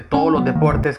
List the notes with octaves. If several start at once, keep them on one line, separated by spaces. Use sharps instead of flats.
C#4
F#3 B3
D#3 A#3
D1 G1 C2 A2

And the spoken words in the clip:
todos los deportes,